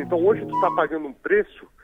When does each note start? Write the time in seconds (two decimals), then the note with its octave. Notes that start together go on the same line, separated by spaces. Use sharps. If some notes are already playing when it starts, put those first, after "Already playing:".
Already playing: A#2 F3 B3 F4
0.30 D#3 A#3 F4 G#4 C#5
0.53 B5
0.64 C#6